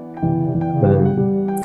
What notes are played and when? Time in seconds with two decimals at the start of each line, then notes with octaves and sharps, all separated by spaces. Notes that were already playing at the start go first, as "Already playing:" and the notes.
0.22 C3 E3
0.35 C#3
0.47 C3
0.54 E3
0.70 C#3
0.86 G3
1.17 G3